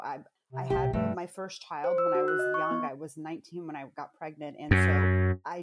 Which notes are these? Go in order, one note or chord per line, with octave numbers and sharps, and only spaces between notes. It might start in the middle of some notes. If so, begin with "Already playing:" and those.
C3
B1 A#2 G4
G2 C3 F3 A3
C5
E6
F#4
F#6
D#5
C#6
B3
F#2